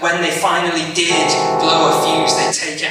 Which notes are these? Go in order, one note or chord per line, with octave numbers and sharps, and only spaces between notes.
C3 D#3 E3 G#3 F#4 A4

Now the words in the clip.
when they finally did blow a fuse, they'd take it